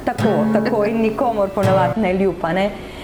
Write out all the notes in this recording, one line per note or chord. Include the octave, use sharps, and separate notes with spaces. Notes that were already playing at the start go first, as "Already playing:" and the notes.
C#3 A3
B2 D3 F3